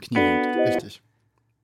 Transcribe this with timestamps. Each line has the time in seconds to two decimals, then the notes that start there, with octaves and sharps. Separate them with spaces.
0.16 B3 D4 F#4 A4 D5
0.55 E4 G4 C5 D#5